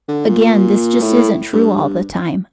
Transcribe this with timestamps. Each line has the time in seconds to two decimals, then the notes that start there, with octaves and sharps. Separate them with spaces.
0.08 D3
0.27 A#2
1.02 A2
1.53 G2
1.77 G2